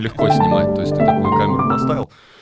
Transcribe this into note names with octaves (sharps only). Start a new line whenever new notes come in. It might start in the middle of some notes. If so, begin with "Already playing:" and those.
D3 E5
G5
A3
A5
G2 D5
G2
D3
D5
A3 E5
G5
G2
C6
D3 A#5
C3 C6
D6
A3
E6
C3